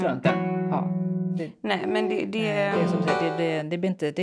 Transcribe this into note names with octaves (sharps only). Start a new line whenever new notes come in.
E3 F#3 F#4 C#5
F#4
F2 A2 F3
C#4 D4 F#4 G4 A4 B4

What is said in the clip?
mm. runt en. Ja, det, Nej, men det, det, det, är som säger, det, blir, det, blir inte, det